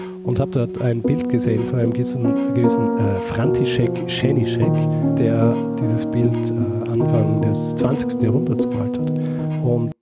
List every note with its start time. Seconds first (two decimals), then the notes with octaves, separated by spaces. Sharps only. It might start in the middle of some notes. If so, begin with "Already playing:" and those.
Already playing: F#3
0.25 F#3
0.64 F#3
1.04 B3
1.44 F#3
1.84 B3
2.24 C#4
2.64 A#3
3.03 A#3
3.43 B2
3.82 F3
4.23 A#2
4.62 D#3
5.02 C#4
5.42 A#3
5.81 D#4
6.21 A#2
6.60 A#2
7.00 D#3
7.41 A#3
7.80 B3
8.19 B2
8.59 B3
8.99 D#3
9.38 D#3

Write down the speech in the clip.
und habe dort ein Bild gesehen von einem gewissen, gewissen äh, František Šenišek, der dieses Bild äh, Anfang des 20. Jahrhunderts gemalt hat. Und